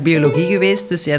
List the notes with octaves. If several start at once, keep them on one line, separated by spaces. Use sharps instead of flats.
D4
A4
B4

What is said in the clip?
biologie geweest, dus jij